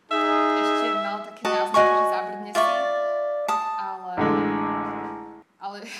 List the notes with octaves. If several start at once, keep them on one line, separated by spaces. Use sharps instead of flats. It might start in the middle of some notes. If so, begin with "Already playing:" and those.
D#4 G#4 E5
F#4 D#5 A5
F#4 D#5 G#5 C#6
F4 D5 E5 C#6
A5 D#6
A1 D3 G#3